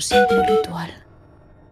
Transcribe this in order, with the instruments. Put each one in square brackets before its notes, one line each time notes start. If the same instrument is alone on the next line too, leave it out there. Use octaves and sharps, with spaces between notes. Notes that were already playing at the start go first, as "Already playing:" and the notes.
[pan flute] B4 [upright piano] F#5
[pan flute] A#4
[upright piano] F#5
[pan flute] A4